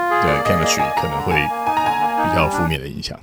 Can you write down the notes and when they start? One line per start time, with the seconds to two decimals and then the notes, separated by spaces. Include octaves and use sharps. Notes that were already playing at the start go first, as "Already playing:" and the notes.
Already playing: F4
0.11 G#4
0.28 A#3 D5
0.45 G#4 D#5
0.62 A#3 D#5
0.79 A#3 G#5
0.96 A#3 A#5
1.15 D3
1.31 A#3 G#5
1.49 A#3
1.66 D#4 G#5
1.77 A#5
1.83 D3 G#5
2.01 A#3
2.17 D#4
2.35 G3
2.53 D4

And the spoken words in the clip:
的 Chemistry 可能会 比较负面的影响。